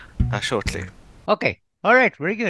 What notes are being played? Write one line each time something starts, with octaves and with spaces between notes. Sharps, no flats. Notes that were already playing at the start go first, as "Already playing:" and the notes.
B2
F#2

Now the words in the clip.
uh, shortly. Okay, all right, very good.